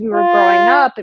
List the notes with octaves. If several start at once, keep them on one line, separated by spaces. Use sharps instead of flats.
F4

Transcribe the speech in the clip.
we were growing up